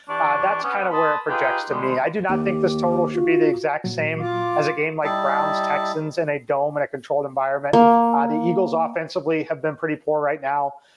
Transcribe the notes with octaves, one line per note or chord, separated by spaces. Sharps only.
E3 D4 G4 D5 C#6
B3 C#4
A5 B5 C6 D#6
D#4 F4 G4 G#4 B4 G5
D3 D#3 G3 G#3
D#2 G4
F4 F#4
A#2 F#3
F4 D6
G3 D#4 E4 A5
A#3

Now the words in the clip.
Uh, that's kind of where it projects to me. I do not think this total should be the exact same as a game like Browns Texans in a dome in a controlled environment. Uh, the Eagles offensively have been pretty poor right now